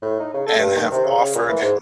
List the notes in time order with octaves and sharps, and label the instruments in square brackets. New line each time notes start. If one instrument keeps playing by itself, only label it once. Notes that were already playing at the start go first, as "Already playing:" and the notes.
[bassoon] A2
D#4
C#3
A4
G2
D#3
C3
C#3
C#3
A#2
E3
G#2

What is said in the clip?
and have offered